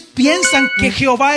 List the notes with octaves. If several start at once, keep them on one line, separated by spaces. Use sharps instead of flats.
C5
F#6 C#7
G3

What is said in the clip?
piensan que Jehová